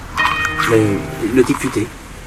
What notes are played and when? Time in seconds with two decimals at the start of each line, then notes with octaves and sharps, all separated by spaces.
0.19 D#3 D#5
0.49 D#3
0.79 C3